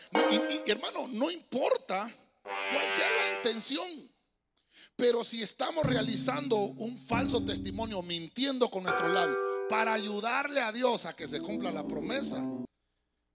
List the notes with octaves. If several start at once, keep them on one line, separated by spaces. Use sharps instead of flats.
D#4 C5 D#5
G2
C#3 E3 A#3 C4
E1 G#2 G3 C#4
G4 B4 F#5 F6
E1
E3
E2
G2
A1
D#2
D2
C3
B2